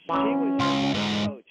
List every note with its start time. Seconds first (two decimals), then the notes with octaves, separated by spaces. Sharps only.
0.09 E3 F#3 C#4
0.60 C#2 F4
0.94 G#2 D3 G#3